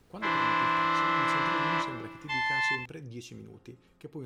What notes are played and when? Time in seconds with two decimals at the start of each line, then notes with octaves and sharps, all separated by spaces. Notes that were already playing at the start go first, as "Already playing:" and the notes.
0.22 E3 D4 E4 C5
2.28 A5 C6